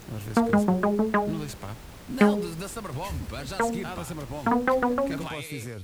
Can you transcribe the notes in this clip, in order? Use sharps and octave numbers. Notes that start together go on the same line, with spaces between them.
A#3
G#3
F#3
G#3
A3
G#3
G#3
A#3
A#3
B3
C4
B3
C#4